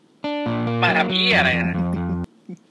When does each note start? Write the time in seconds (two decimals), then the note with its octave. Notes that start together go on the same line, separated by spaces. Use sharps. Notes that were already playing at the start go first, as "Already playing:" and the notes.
0.24 D4
0.46 A#2
0.67 A#3
0.88 F#3
1.10 F#3
1.32 F2
1.53 F2
1.74 F2
1.96 F2